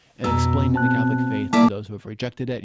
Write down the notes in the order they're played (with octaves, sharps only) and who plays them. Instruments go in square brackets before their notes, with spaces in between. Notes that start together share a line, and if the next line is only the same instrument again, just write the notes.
[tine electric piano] F2 A#5 E6 [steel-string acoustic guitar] B2
[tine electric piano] C4 A5 F#6
[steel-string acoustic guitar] A#3 E4 D5 [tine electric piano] A5 D6 B6